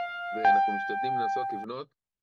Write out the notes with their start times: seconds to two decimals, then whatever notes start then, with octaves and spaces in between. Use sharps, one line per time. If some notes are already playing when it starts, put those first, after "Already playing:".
Already playing: F5
0.45 G5